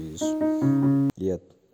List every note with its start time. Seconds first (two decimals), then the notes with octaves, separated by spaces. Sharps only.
0.21 D#4
0.41 D#4
0.61 C#3
0.82 C#3